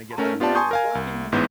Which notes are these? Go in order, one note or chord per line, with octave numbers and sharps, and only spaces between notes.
A3 C#4 A#4
B3 F4 G4 D5 A5
G#5 A5 C6 C#6 D#6 G6
A#4 F5 G#5
C2
A1 G#2 B3 E4 G6